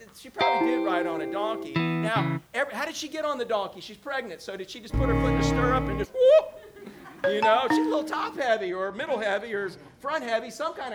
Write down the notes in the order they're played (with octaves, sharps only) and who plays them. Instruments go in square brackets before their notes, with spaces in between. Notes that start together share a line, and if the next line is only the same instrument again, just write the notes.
[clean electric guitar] G4 C5 [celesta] F5 F#5 A#5
[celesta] E4
[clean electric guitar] E3 B3
C#3 E3
[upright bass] A#1 B2 [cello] D#3 C#4
[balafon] C#5
A5
D#4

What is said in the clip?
she probably did ride on a donkey. Now, every, how did she get on the donkey? She's pregnant, so did she just put her foot in a stirrup and just whoop? You know, she's a little top heavy or middle heavy or front heavy, some kind